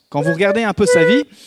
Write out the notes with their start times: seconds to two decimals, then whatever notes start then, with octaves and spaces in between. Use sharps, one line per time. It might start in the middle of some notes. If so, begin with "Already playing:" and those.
0.19 B4
0.24 C#5
0.44 D5
0.85 B4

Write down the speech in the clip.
Quand vous regardez un peu sa vie,